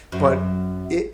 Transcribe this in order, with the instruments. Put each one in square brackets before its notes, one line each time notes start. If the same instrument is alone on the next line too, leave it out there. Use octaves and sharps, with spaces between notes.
[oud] F#2